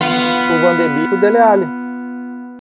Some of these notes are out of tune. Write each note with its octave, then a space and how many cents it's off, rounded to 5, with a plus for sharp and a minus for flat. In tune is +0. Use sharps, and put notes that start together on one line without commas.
B3 +0 F4 -10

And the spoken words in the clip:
o Van de Beek e o Dele Alli.